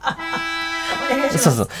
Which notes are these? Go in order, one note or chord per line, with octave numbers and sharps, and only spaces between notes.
E4 G5 G#5 B5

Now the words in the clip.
お願いします。そうそう。